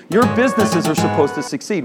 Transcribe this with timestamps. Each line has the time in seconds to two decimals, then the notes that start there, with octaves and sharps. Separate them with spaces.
0.12 A3
0.22 G#2 G#3 D4 F#4 C#5
0.60 A2 A3
0.72 G#2 G#3
0.85 A2 A3
0.97 G#2 G#3 B3 F#4 B4 F#5